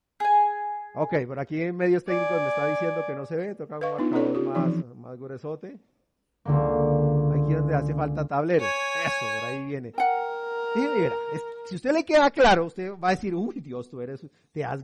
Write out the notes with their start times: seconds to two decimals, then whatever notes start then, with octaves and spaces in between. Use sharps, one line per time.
0.20 G#4 G#5
2.08 D5 G#5
3.81 B4 D#5 F5 C#6
3.98 B3 D4 D#4 F4
4.13 C#4 D#4 F4 A4 C#5 D5
4.35 F4 G4
4.55 E3 F3 C4 D#4 D5
6.45 C#2 D3 A#3
8.60 C#5 G#5
9.98 A#4 F#5 G5